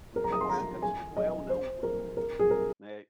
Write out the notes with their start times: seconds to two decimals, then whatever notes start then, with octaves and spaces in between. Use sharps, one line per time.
0.16 A#4
0.24 A#5
0.32 D#6
0.41 C6
0.49 A#5
0.82 G#5
1.17 D#5
1.49 C5
1.83 A#4
2.17 A#4
2.39 G#4
2.51 A#4